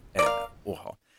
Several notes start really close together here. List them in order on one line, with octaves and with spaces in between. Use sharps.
D5 A#4 F5